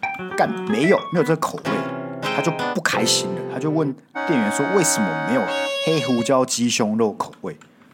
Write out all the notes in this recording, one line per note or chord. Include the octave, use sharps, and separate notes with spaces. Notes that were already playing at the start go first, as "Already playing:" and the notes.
G5
F#3
G4
F#3
G#4
E5
C#6
B3
C3 E3 C#4 F4
G#3 D#4 C5 D#5 E5 G5
B3 D4
C3 F3 G3 B3 C4 A4
C#4 D#4 F#5
C#5